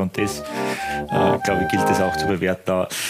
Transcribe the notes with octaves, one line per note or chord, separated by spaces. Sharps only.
D2 G4
D#5
C3 G3 A#3 D4
F5
D2 G5
C3 G3 A#3 D4 G#5
D#2 G5
D#3 G#3 C4 D#4
D#2